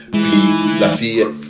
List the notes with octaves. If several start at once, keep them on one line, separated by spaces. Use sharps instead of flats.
E3 G#3
D#4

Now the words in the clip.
puis la fille,